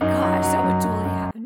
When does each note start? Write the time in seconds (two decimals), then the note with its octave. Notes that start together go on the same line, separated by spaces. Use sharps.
0.01 F#2 D#4
0.22 F#3
0.42 F#3
0.63 F#2
0.84 F#2
1.05 F#2